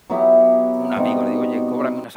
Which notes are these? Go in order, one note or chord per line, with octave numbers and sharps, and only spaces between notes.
F#3 B3 E4 G4
B2 G3 C4 D#4